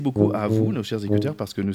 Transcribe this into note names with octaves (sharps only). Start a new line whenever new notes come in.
G#2
A2
G#2